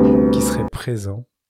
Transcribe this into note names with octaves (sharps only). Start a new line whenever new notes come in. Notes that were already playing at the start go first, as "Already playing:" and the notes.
Already playing: D2 C3 G3 B3